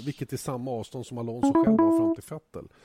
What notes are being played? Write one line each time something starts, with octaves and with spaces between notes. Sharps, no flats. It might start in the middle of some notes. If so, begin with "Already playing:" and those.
C#4
E4
A3
E4